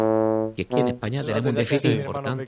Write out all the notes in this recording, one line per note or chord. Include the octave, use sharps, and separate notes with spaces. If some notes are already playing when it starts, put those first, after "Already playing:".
Already playing: A2
B2